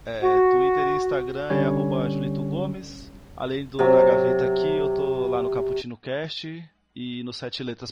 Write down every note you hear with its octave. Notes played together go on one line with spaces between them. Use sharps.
F#4
D3 G3 C#4 C#5
C3 F#3